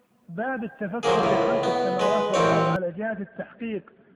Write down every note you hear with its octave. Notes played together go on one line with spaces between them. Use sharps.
F3 F#3 A#3 G#4
C#2 A2
B3
G#3 B4
A1 A#2 C4 C#5